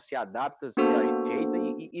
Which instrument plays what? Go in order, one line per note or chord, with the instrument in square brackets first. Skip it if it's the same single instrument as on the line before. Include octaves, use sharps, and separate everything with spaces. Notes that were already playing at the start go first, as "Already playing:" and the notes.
[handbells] A#3 B3 D4 F#4 A4 C5